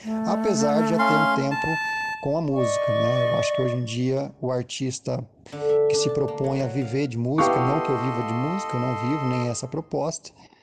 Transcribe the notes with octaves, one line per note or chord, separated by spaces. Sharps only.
A3
C#4 F5 C6
A5
D5 D#5 C#6
D3
E5
D4
A5
A#3
F#3
F#3
F5
B3 E4 G4 A4 D#5 F5 C6 C#6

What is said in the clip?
apesar de já ter um tempo com a música, né? Eu acho que hoje em dia o artista que se propõe a viver de música, não que eu viva de música, eu não vivo, nem é essa proposta,